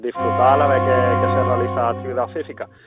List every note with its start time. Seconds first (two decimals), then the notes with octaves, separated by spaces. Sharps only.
0.15 G2 C4 F4 F#4